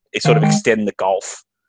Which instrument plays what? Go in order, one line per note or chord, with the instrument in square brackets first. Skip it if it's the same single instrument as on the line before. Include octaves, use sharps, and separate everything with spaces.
[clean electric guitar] D#3 F5
G#3 G5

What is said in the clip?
sort of extend the golf